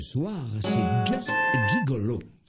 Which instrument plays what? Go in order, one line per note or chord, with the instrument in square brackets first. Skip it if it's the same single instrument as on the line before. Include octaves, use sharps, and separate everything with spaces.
[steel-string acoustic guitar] F#3 G#3 F#4
[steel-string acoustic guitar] C5 [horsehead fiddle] A5